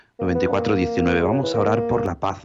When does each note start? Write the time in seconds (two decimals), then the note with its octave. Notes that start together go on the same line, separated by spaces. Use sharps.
0.19 A#3
0.35 B3
0.52 A#3
1.20 G#3
1.31 F#3
1.43 E3
1.54 A#3